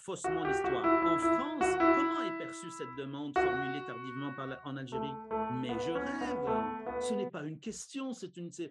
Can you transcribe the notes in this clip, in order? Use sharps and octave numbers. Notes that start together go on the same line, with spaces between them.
F#4
G4
F#4
E4
E4
E4
F#4
E4
F#4
A3
A3
B3
C#4
B3
A3
B3